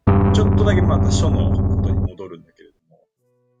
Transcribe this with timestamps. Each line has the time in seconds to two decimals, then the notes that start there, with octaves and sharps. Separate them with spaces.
0.07 E1 G2